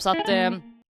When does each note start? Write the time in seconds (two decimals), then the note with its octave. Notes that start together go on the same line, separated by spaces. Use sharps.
0.14 E4
0.19 G#4
0.25 A4
0.30 A#3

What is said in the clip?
Så att eh,